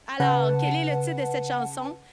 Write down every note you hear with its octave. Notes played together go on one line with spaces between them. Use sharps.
C#3 B4 F#5 A5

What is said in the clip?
Alors, quel est le titre de cette chanson